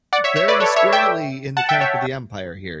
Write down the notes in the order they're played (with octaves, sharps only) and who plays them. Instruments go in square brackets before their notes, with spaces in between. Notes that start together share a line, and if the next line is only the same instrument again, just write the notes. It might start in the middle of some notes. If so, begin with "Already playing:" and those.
[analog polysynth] D5 F#5
C#5 E5
C#5 E5
B4 D5
A4 C#5
C#5 E5
E5 G5
F#5 A5
E5 G5
C#5 E5